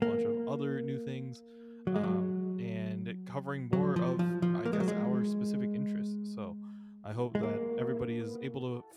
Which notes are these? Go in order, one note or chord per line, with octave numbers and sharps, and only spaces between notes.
A#3
F#3
G#3
F#3
F#3
F3
F3
F3
A#3
G#3
F#3
G#3
G#3
A#3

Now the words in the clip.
bunch of other new things um, and covering more of, I guess, our specific interests. So I hope that everybody is able to